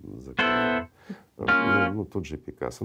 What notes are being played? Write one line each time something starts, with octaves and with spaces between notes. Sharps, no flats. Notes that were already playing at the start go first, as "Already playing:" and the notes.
B3 E4 A4 C5
A#3 C#4 F4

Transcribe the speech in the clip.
закрыли. Ну, ну, тот же Пикассо.